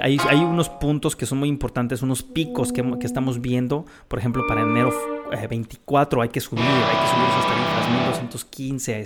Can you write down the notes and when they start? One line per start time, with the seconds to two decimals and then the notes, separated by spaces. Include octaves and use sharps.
0.18 C#4 F4 G#4
2.31 B3
4.33 D4 A#4 D6
6.57 E3 G3